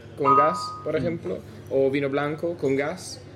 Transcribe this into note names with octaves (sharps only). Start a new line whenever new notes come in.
A5 B5 C#6 D#6